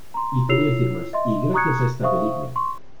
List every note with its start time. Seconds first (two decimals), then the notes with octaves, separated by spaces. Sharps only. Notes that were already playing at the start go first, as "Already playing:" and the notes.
0.14 A#5 C6
0.49 E4 F4 C#5 E6 C7 F7
1.13 D#5 E5 C6
1.54 A#5 C#6 D#6 F#6 G#6 C#7
2.03 C5 E5 F5 C#6 D#6
2.56 C6 C#6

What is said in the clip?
Y te voy a decir más. Y gracias a esta película